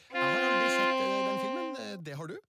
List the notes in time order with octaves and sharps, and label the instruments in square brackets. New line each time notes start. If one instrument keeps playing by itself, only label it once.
[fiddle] C4 [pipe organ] F4